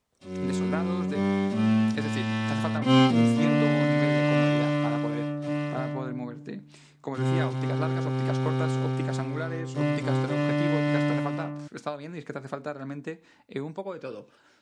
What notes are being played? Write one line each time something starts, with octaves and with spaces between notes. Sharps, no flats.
F#2 F#3
G2 G3
A2 A3
A2 A3
C3 C4
A#2 A#3
D3
D3
C3
C3
D3
C3
D3